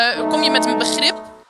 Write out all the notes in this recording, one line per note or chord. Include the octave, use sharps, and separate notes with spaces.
B1 A3 D#4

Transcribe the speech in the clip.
kom je met een begrip